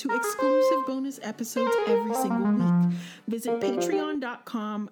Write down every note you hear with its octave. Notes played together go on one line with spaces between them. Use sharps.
A#4
G#4
C5
C5
A#4
G#4
A#4
A#3
C4
A#3
G#3
F3
A#3
G3
F3
G3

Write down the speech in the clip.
to exclusive bonus episodes every single week. Visit patreon.com